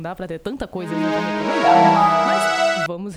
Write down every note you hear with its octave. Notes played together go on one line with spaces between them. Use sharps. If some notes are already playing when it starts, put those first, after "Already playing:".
G#3 D#4
E4 A#4 C#5
E3 G3 E4 F5 F#5 A5
E5 F#5 G#5 D#6